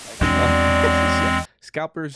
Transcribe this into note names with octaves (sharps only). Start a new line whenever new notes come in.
E2 F#3 G#3 C4 D4 D5